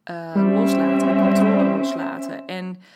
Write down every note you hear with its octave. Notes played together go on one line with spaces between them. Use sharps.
G3 C4 C#4 E5